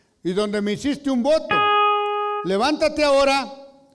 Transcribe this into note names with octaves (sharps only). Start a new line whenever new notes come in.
G#4